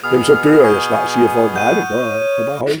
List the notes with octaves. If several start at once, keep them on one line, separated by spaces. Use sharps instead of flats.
B2 B3 G#4 D#6 F6
G#5 C#6 F6 G6
F#5 G6 D#7
C#5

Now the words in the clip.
jamen så dør jeg snart, siger folk. Nej, du gør ej. Du bare holde